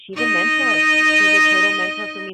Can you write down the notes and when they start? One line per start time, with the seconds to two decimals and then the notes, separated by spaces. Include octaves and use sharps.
0.14 D#4 D#5